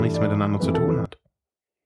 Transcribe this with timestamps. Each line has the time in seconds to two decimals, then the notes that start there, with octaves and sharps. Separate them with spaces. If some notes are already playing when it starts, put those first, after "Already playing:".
Already playing: G2 E3 A3
0.14 D5
0.60 F2 E3 A3 B4
0.74 A4
0.89 B4